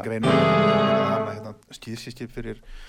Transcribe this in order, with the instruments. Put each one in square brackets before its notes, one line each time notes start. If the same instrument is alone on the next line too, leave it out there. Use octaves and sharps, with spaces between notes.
[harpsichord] G2 G4 [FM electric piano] C#3 E3 C4 [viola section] G#3 G#4 [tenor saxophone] A3